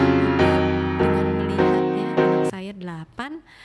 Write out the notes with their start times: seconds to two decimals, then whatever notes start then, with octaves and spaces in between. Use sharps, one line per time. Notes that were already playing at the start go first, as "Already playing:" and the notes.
Already playing: F2 C#3 F#3 C#4 F4
0.39 F2 D#3 F#3
0.99 F2 D#3 F#3
1.58 D#3 F#3 C4 D#4 F#4
2.17 D#3 F#3 C4 D#4 F#4